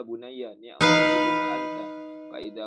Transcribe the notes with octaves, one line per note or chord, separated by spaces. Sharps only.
D#4 B4 F5